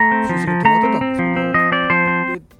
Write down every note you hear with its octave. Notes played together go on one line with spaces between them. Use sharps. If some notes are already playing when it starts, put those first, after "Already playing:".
Already playing: A3 A#5
C4
F3
F3
A3 A#5
C4
C4
F3
C4
F3 D#5
C4 D5
F3 C5
C4